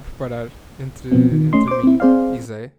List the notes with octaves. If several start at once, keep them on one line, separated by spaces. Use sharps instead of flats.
B2 F3 B3 C4
D#3
A3 C#4 D#5 C6
C5 D6
C4 E4
C4 G#4 C5 D5 F5